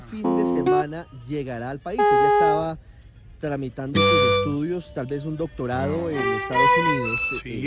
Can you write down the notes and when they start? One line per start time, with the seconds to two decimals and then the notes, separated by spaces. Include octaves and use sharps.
0.24 F2
0.66 F#4
1.99 G#4
3.95 G2 B4 D6
5.74 F#2
6.14 G4
6.54 B4
7.05 E6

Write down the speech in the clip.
fin de semana llegará al país. Ella estaba tramitando sus estudios, tal vez un doctorado en Estados Unidos. Sí,